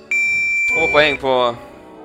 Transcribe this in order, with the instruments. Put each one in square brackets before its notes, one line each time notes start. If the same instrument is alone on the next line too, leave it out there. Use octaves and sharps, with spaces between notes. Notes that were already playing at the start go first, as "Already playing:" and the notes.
[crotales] D7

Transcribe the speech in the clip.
Två poäng på